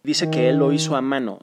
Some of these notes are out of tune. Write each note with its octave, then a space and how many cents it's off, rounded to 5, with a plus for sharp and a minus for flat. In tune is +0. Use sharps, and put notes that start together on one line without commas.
D#3 +25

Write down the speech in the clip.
Dice que él lo hizo a mano.